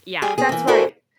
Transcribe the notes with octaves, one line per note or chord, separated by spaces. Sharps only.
G3 G4 G#4
B3 G#4
E3 A#3
E4 F#4 A4 A#4 C5 D5